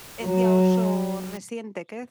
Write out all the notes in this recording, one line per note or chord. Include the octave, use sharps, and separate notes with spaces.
F#3